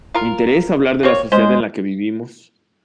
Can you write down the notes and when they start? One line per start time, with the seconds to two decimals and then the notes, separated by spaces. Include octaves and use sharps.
0.14 F4 A#4
1.03 A#3 C4 C#5
1.32 G#3 C#4 C5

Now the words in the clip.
me interesa hablar de la sociedad en la que vivimos.